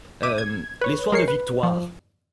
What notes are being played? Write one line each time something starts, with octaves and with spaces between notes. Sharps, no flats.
E5 D6 D#7
G#6
B4 C#5
G#3 A#4 C#5 C7 C#7
B4
F3